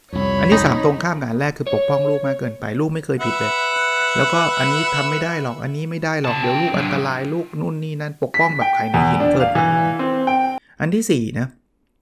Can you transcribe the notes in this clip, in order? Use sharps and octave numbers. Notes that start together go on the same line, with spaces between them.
C2 F2 C#5 B5
D#4
C#5
B4 E5 F#5
C#3 A5
C#4 G5
F#3 D4
B6
G5
E2
D4
F5
E3
C4
G5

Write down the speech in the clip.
อันที่ 3 ตรงข้ามกันแรกคือปกป้องลูกมากเกินไป ลูกไม่เคยผิดเลย แล้วก็อันนี้ทำไม่ได้หรอกอันนี้ไม่ได้หรอกเดี๋ยวลูกอันตรายลูกนู่นนี่นั่นปกป้องแบบไข่ในหินเกินไปนะ อันที่4นะ